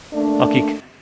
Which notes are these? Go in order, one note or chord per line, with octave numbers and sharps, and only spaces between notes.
A3 A#3 D4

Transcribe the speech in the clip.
akik